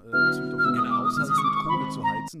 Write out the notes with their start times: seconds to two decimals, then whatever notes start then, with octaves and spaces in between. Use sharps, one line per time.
0.13 D3 F#3 B3 E4 F6
0.58 F6
0.64 B2 G#3 B3 E4 E6
0.77 D#6
0.91 D6
1.04 D#6
1.16 D#3 G#3 C4 F6
1.30 D#6
1.38 C#6
1.43 D6
1.55 C#6
1.69 D#3 G#3 C4 B5
2.03 A#5